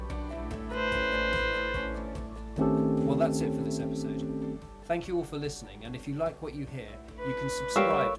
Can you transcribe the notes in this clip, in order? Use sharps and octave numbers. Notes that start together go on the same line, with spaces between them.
B4 C5
D#3 A3 C4 C#4 G4 A4
B4
G3 A#4 C#5 F5 G5 E6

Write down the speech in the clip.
Well, that's it for this episode. Thank you all for listening, and if you like what you hear, you can subscribe